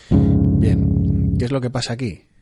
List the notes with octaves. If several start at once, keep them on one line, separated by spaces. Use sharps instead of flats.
C2 F2 G#2 C#3